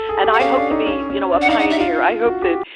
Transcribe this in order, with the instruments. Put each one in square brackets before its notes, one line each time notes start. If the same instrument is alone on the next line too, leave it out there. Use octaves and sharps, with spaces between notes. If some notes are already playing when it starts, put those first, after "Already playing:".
Already playing: [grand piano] A4
G#4
G4
[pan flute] F#5
[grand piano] C#4 [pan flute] F5
[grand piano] D4
D#4
C#4
C#4
D4
[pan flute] F#5
[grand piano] D#4 [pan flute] F5
[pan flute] F#5
[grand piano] D#4
[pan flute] E5
[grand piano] F4 [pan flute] F5
[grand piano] F#4
G4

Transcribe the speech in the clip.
And I hope to be, you know, a pioneer. I hope that,